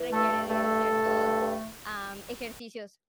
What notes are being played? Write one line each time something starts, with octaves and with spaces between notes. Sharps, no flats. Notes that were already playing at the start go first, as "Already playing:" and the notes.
Already playing: E3
G2 A3 A4
A3
G2 A3 A4
G2
A3
G2
A3
G2